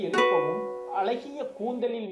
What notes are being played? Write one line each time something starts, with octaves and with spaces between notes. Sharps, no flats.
F#4 B4